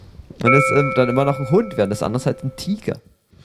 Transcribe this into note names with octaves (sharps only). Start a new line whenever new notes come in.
C5 E6 C#7 D7